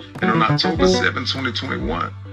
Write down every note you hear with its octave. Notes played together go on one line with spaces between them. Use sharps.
F#3
E3
D3
F#3
F#3 C#4
B3